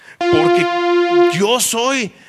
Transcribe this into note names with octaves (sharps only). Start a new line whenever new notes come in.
F4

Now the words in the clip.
porque yo soy